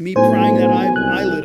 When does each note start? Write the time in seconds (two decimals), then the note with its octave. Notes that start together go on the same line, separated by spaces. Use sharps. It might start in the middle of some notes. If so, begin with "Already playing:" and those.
0.16 B1 A2 C5 G#5
0.96 C2 F#6